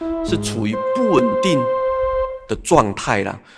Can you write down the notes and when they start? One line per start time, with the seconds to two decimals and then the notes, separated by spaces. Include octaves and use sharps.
0.01 E4
0.28 G#2
0.73 C5